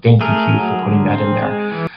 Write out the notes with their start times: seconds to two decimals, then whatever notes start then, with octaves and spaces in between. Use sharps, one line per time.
0.21 A3 G#4 A#4
0.51 F#3
0.81 D3
1.11 C4
1.42 G#3
1.72 E3